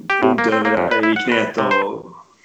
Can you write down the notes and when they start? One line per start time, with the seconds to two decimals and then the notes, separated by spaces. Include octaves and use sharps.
0.10 G4
0.23 A2
0.38 A#3
0.52 C4
0.65 A#3
0.77 F2
0.91 B4
1.03 E4
1.16 F#5
1.32 B4
1.58 C3
1.71 C5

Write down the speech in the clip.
ont över i knät och